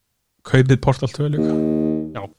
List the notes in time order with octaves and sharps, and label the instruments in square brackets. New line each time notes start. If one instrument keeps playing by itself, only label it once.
[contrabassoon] D#2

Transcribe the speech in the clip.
kaupið Portal 2 líka. Já